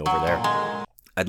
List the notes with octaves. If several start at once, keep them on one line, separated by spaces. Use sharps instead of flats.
F#3
A#2
G#3